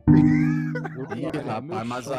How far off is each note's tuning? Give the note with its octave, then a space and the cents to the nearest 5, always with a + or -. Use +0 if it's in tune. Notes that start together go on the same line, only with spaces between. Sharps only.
D#3 +5 B3 +0 D4 +40